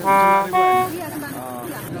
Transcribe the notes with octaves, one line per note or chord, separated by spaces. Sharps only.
G3
F#4